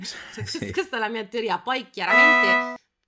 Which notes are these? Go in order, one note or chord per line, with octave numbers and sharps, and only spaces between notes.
B3 E5